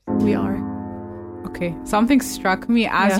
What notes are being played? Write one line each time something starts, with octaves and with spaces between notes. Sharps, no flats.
F2 G#2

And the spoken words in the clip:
We are. Okay, something struck me as Yeah.